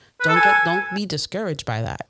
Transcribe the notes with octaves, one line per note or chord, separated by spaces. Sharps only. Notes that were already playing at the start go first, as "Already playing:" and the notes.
B4
A4
G#5